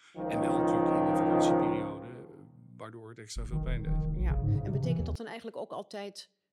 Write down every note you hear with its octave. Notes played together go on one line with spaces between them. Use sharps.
C#2 D#3 F3
F#1
D#3
D#1
D#3
F1
A#1
C#3
G#2
C#3
C3
E3
E2